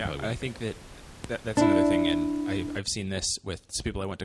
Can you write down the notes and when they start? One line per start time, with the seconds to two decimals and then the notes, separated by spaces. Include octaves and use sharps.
1.57 D4 E4